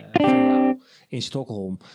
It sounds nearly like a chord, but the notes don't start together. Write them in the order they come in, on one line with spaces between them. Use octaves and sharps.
F4 D4 G4 C4